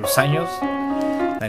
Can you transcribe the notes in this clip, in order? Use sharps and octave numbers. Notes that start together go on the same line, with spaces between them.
C#5
F#4
F#4
C#4
D#4
F4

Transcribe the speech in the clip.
los años. La